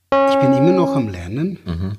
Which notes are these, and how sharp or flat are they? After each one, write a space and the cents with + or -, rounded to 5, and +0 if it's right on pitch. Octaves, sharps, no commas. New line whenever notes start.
C#4 -20